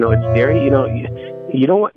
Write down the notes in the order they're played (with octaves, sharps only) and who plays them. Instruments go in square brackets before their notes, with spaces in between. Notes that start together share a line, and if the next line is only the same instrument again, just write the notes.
[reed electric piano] F2 A#2 E5
[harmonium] F4 C#5
C3 E3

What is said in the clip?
know it's dairy. You know you, you don't